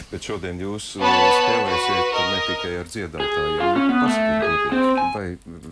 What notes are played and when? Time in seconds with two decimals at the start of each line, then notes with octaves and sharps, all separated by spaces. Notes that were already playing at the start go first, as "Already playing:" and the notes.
1.01 B3 B4 C#5 F#5 A5 B5
1.65 F#4 B4
2.13 A#4 D#5
3.20 G#4
3.60 F4
3.76 C#4
3.89 B3
4.06 A3
4.42 G#4
4.72 C4
4.98 G#5